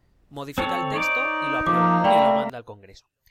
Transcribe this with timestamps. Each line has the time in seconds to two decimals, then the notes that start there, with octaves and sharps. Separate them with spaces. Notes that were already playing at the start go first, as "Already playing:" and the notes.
0.58 C4 A4 C5 C#5
0.94 D#4 C#5 D5 D6
1.67 F3 A#3 A#4 D6
2.04 A3 D5 G5 B5